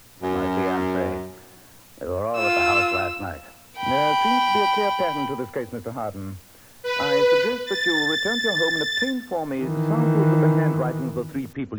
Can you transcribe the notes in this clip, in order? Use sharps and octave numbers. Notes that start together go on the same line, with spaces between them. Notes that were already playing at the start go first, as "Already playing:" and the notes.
F#2
F4 E6
G5 B5
B4
A6
D#3 E3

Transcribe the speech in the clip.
and my fiancée. They were all at the house last night. There seems to be a clear pattern to this case, Mr. Harden. I suggest that you return to your home and obtain for me samples of the handwriting of the three people